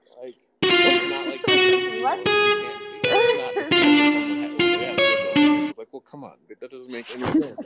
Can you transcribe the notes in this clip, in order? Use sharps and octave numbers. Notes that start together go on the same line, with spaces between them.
F#4
F4
F#4
G#4
B4
F4
D4
F4
C#5
D4